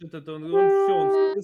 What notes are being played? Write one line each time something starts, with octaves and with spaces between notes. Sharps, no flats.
G4